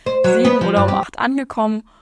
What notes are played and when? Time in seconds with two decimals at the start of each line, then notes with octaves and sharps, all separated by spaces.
0.06 C5
0.24 F#3
0.45 B3
0.61 F3
0.77 G2
0.88 G4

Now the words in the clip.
sieben oder um acht angekommen